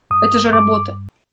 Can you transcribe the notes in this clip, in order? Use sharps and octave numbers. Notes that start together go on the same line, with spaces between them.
G2 D#6
G2 D6